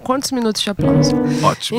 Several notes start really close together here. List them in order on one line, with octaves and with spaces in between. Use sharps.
D#3 C#4 D3 B3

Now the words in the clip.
Quantos minutos de aplauso? Ótimo.